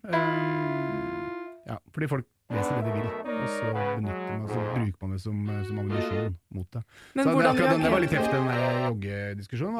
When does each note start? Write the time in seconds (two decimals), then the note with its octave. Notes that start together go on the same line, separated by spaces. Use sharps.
0.13 E4 F4
2.50 G#2 B3 D4
2.81 B1 B2 A3 A#4 E5
3.24 D#4 A#4 C#5 D5
3.72 C#3 B4 F#5
4.03 F#3 G#3
4.44 F2 G#2
5.46 F#4
5.89 A3 A#3 F4 F#4 A4 D#5
7.45 A4 A6 D#7
7.77 D#2 C#4 G5 E7
8.15 G4 G#4 C5 D#5 G5 G#5
8.52 C5 D5 E5 G5 A#5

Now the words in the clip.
Um, ja, fordi folk leser det de vil, Mm. og så man, så bruker man det som, som ammunisjon mot det. Men så det, akkurat den, det var litt heftig, den der joggediskusjonen.